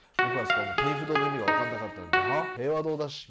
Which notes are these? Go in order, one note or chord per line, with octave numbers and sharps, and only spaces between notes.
F#4
F5
G#4
G#4
D#4
F#4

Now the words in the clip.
僕はそこはもうピンフ堂の意味が分かんなかったんで、は？平和堂だし？